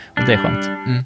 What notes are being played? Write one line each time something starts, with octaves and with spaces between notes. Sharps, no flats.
G3 D4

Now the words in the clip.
Och det är skönt. Mm.